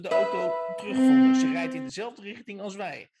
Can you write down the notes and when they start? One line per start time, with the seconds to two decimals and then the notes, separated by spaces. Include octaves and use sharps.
0.11 B4 E5
0.90 C4